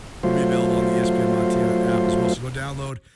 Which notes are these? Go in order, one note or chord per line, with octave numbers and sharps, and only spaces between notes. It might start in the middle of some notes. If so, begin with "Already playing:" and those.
F#3 A3 F4 C5